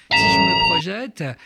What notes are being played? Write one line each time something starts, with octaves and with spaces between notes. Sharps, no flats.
A1 F#2 A#5 B6 E7 F7